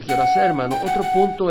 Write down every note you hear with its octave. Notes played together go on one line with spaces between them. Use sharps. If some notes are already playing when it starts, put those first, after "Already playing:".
F#5
G5
F#5
F#5